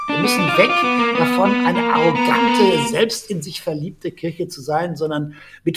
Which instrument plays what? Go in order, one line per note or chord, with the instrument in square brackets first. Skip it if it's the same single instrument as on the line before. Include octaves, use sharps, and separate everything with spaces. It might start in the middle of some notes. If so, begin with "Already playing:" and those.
Already playing: [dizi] D6
[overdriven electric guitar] D4
B3
D4
F4
D#4
F4
B3
A#3
[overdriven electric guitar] B3 [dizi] D#6
[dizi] F6
D#6
[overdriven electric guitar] B3 [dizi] B5
[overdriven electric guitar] A#3 [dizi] A#5
[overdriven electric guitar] A#3 [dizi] B5
[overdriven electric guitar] B3 [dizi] A#5
[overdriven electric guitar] A#3
B3
A#3